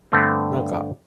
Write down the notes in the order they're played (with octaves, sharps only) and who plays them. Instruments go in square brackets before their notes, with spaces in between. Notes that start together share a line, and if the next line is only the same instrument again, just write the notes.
[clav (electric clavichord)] G2 D3 A3 B3 C4